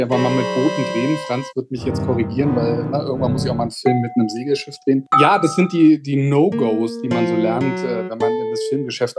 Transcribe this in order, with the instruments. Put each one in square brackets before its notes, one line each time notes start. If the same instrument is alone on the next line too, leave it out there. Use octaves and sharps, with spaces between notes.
[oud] E3 F#3 G#4 [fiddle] C5 B5 [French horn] D5
[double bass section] E2 G2 C3 D#3 G3
F#2 A#2 D3 D#3 F3 B3
F1 G2 A#2 D3 F#3
[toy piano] F#5
G5 D#6 E6
[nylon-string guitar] A#3
F3
F#3
A4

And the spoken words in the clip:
einfach mal mit Booten drehen. Franz wird mich jetzt korrigieren, weil na, ne, irgendwann muss ich auch mal einen Film mit einem Segelschiff drehen. Ja, das sind die, die No-Gos, die man so lernt, äh, wenn man in das Filmgeschäft